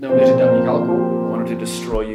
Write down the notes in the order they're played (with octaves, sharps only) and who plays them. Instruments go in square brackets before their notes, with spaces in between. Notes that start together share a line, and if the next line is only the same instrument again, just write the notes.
[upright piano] A#2 F3 C4 C5
C5
A#3 A#4
G4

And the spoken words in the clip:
neuvěřitelných halků, who wanted to destroy